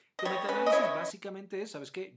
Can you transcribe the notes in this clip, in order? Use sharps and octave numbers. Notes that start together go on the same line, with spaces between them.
D#5
G3 C#5
C#4 B4
D#5
E4 C#5